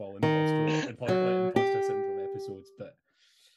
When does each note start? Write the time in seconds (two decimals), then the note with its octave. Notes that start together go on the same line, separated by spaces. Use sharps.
0.23 D#3
1.08 F#3
1.56 G4